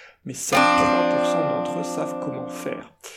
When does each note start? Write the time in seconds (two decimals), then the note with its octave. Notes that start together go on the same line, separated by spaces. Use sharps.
0.53 F3 C4 D4